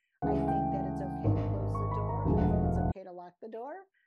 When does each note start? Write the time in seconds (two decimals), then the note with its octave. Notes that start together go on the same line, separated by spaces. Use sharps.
0.22 D2 C#3 E3 G#3 F#5
0.48 G5
1.24 G#1 G2 D#3
1.75 C#6
1.91 B5
2.08 A#5
2.25 E1 D2 D3 F3 G#3 G#5
2.38 F#5
2.51 D#5
2.63 F5
2.76 F#5